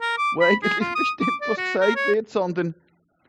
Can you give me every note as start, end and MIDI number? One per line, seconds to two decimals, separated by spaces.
0.01 0.14 70
0.17 0.32 86
0.40 0.55 83
0.63 0.77 68
0.80 0.94 65
0.95 1.11 87
1.21 1.34 86
1.41 1.55 74
1.57 1.74 66
1.81 1.91 70
1.95 2.11 73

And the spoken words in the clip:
wo eigentlich bestimmt, was gesagt wird, sondern